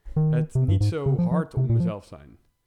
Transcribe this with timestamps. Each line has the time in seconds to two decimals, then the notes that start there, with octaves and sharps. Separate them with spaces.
0.16 D#3
0.55 C3
0.68 G2
0.80 G#2
1.06 C#3
1.19 F3
1.31 F3
1.57 C3
1.69 A#2
1.80 F3